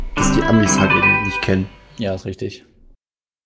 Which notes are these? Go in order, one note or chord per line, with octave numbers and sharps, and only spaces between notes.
D3 G3 C4 D4
E4
E4
D3 G3 C4 E4
A4 C5
B4 D5
G4 B4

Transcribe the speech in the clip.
das die Amis halt eben nicht kennen. Ja, ist richtig.